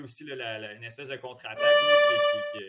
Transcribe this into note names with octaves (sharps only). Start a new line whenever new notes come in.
D5